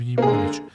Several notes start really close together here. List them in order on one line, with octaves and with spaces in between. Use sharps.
A#3 G#4 G#3 D3